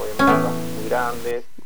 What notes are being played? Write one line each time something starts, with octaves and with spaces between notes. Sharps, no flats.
C#4
A2 E3 A3 B3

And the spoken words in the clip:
Obviamente, bases muy grandes,